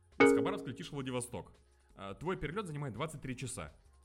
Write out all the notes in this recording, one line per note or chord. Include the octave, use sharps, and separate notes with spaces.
C#4 G#4 A#4 F#6 C#7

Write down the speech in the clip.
из Хабаровска летишь в Владивосток. А, Твой перелет занимает 23 часа.